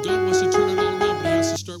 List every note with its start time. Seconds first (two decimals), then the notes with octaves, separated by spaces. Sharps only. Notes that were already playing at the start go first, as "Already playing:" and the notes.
Already playing: G#4
0.08 F#4
0.32 F#4
0.54 G#4
0.78 G#4
1.01 G#4
1.25 E4